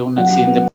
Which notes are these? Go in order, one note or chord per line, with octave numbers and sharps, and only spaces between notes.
F#3 F#5
B3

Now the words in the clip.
un accidente